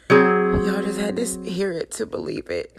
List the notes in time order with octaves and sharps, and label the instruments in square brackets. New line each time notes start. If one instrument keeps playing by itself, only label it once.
[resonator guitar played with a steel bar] F#3 C4 G#4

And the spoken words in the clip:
y'all just had to hear it to believe it.